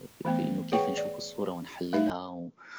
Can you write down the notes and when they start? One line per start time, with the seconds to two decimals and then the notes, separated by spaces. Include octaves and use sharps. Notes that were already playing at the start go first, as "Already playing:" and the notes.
0.25 E3 A3 B3
0.72 G#4 B4 C#5 F#5 G5 C#6
0.97 D5
1.93 A3 D#4 E5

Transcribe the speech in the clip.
بإنه كيف نشوف الصورة ونحللها